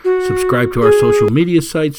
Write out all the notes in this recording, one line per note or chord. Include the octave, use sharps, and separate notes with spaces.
F#4
G#4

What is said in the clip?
Subscribe to our social media sites.